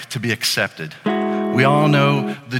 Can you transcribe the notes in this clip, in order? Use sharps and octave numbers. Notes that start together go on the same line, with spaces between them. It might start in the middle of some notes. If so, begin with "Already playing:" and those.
G#3 E4 F#4